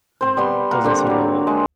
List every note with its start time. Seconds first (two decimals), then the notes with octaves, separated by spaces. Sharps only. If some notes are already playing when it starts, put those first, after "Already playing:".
0.21 C4 C5
0.37 G3 B3 C6
0.71 A#3 A#4 F#5
0.84 D3 G3 C4
1.07 F#3 D5
1.47 G#3